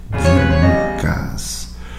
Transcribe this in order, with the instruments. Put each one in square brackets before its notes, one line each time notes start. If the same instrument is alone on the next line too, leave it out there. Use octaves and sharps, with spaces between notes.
[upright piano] E2 C#3 G3
[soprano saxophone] C#5
B4
C#5
[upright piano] E2 C#3 G3 [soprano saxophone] D#5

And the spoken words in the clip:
de Lucas.